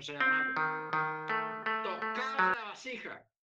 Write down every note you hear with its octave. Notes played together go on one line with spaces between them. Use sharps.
C4
D#3
D#3
A3
A3
A3
F#3